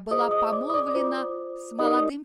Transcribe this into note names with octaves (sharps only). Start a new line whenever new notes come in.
F4 G#4 C5 D#5 D#6
D#5 D#6
D5 D6
D#6
D5 D6
F4 C5
D#4 G4 A#4 D5 D#5 D#6
D#6